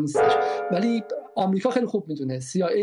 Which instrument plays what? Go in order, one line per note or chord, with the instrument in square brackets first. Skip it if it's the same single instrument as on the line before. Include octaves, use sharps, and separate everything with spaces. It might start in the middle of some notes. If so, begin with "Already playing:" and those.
[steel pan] G#4 A4 B4 D5 F5 F#5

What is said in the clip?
نیستش. ولی آمریکا خیلی خوب می‌دونه CIA